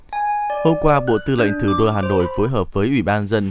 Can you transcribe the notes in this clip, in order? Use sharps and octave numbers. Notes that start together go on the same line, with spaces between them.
G#5
D5
F#6
D4
D6
C5
B5